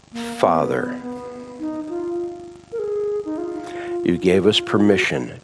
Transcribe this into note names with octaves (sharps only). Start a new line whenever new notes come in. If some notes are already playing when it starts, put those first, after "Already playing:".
A#3
B3
B3
D#4
F4
A#4
G#4
D#4
F4
D#4
F4
F#4